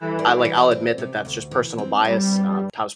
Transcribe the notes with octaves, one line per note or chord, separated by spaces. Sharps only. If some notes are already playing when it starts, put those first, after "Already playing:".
Already playing: E3 G3 A4
D5
E3
C4
C3
D2
E3
C4
G3 C4
G2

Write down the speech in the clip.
I like I'll admit that that's just personal bias. Um, Thomas